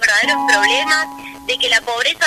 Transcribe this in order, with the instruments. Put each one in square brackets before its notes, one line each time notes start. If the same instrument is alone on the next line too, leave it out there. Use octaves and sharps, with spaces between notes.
[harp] C#4 G#5 B5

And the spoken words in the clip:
verdaderos problemas, de que la pobreza